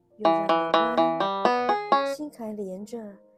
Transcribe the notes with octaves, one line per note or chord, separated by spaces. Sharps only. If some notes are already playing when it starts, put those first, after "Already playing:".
E3
E3
E3
E3
G3
B3
G#4
C#4